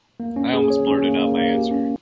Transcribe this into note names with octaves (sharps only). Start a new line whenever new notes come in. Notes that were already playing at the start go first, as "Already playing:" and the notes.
A#3
C#4
G#4
C#5
C#4
A#3
A#3
A#3
G4
C#4